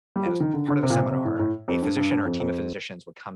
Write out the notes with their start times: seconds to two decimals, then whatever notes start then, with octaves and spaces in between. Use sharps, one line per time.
0.16 G3
0.26 F3
0.40 D#3
0.54 D3
0.68 D3
0.83 C3
0.90 A#2
0.97 C3
1.11 C3
1.25 A2
1.39 A2
1.68 F2
1.82 G2
1.97 G2
2.11 G2
2.25 F2
2.40 F2